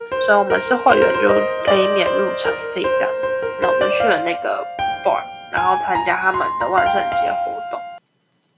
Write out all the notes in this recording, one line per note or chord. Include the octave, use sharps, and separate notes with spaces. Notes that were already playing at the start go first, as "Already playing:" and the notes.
Already playing: A#4
C5
A#4
C5
A#4
C5
D#5
D5
C5
A#4
C5
C5
A#4
C5
D5
F5
G5
G#5
A#5
C6
A#5
F5
G5
F5